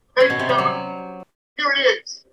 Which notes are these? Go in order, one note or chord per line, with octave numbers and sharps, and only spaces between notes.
C#4
B2
C3
G3
F#3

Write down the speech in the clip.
Ladies and gentlemen, here it is,